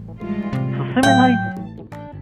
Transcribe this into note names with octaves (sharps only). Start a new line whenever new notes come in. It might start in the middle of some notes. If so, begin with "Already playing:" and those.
G3 G#3 F4
C3
A2 F#3 G5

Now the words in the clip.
進めない